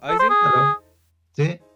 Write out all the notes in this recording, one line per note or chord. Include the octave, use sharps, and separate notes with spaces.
A4
C5
G#4